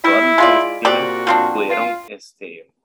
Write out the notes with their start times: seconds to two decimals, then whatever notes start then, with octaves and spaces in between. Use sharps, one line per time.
0.04 G3 E4
0.38 G#3 F4 D5
0.85 A#2 C4 F#4 G4 D5
1.27 F3 C4 D4
1.70 F4